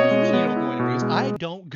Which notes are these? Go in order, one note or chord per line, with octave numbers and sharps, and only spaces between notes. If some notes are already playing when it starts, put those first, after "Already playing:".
Already playing: B2 C#5 D#5
G#3
B3
E4
B2
G#3